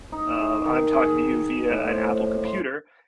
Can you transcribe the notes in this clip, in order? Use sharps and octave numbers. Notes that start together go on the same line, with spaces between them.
D#4
G#4
D#3
G#4
A2
C5
C6